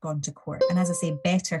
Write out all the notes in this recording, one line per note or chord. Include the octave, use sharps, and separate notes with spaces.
C5